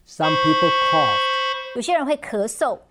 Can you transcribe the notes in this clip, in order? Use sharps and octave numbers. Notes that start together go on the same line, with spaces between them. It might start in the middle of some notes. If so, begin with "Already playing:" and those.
C5 B5 C#6